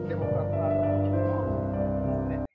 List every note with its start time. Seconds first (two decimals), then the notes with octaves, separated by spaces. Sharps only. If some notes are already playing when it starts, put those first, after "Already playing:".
Already playing: G1 F3 A#4
0.22 G1 D5
0.52 G2 E5
0.70 E5
0.82 G2 D5
1.13 E3 C5
1.43 C2
1.73 C2 D5
2.04 C3